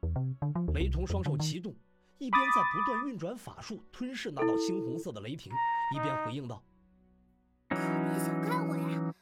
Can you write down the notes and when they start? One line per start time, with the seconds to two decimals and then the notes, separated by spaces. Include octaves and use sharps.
0.03 E2
0.16 C3
0.42 D3
0.55 F3
0.68 D#2
0.80 C2
1.10 F2
1.26 D3
1.40 D#3
2.33 B5 D6 D#6 A6
4.39 E4 A4
5.53 A#5
5.95 D#4
7.71 E3 F#3 C#4 D#4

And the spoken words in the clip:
雷童双手齐动，一边在不断运转法术吞噬那道猩红色的雷霆，一边回应道：“可别小看我呀！”